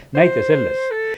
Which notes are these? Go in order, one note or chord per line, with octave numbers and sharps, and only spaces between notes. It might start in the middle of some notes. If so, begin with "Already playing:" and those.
C5
A4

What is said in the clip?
näide sellest,